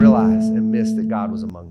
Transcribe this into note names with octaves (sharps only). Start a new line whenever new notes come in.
A3